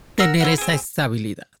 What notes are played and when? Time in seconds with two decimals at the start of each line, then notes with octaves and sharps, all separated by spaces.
0.19 A#4 F#5 E6
0.40 E4 C5 F#5
0.58 C4 G#4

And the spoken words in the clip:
tener esa estabilidad.